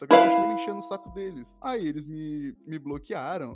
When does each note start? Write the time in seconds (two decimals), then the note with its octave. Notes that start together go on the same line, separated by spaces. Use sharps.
0.11 E4 B4 F5